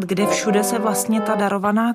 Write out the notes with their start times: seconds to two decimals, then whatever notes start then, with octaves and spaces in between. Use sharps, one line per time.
0.18 F#2 D#3 F#3 C4 F4
0.42 G3 B3
1.11 G#3 A4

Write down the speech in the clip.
kde všude se vlastně ta darovaná